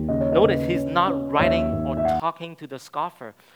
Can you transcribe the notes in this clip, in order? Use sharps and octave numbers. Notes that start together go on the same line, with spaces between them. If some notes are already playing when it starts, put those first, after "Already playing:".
Already playing: D#2
C#3 D#5
C#5
B4 D#5
C#3
C#4
C#4
D#5
D#2 C#5 E5
D#2
E5
F#5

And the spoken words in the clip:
Notice he's not writing or talking to the scoffer.